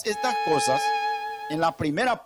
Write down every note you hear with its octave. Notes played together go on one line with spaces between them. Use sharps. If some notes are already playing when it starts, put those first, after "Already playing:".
A4 G#5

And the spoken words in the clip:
estas cosas, en la primera